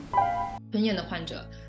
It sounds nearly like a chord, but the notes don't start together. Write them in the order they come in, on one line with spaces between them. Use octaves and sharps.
B5 G5 F5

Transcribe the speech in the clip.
吞咽的患者，